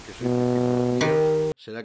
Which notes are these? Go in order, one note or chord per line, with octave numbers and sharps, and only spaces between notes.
B2
D#3 G4 B4